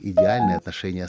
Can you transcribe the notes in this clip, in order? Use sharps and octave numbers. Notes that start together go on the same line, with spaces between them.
D#5
F#5
F#3 A#3 G#5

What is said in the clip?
идеальные отношения